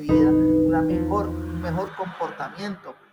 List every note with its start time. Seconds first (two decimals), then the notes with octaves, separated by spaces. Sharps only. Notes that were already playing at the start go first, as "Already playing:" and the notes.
0.09 B1 F2 D3 D#4 B4
0.90 E2 E3 F3